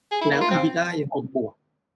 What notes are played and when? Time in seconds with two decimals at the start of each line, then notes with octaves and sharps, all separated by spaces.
0.11 G#4
0.21 E4
0.31 A#3
0.41 F4
0.51 C4